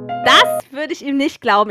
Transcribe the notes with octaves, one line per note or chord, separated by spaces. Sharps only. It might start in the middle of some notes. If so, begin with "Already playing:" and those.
Already playing: B2 G#3
F5
D#5
D#5